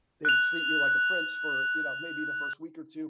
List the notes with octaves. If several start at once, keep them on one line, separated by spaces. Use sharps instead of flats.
F#6 F7